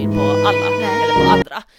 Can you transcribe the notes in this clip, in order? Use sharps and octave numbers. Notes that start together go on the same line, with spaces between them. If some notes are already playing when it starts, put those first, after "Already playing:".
Already playing: G#2 E3 G#3 D#4
B4
A#4
C#2 C#3 F#3 C#4 G#4